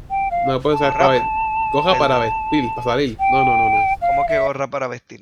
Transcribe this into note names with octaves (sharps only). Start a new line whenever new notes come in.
G5
F5
A5
G5
F5
E5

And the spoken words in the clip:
No puede usar Gorra, para vestir. Gorra para vestir, para salir. No, no, no, no. ¿Cómo que gorra para vestir?